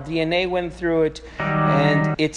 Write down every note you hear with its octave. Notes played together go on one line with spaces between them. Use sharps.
D#3 F#3 G3 D#4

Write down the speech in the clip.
DNA went through it and it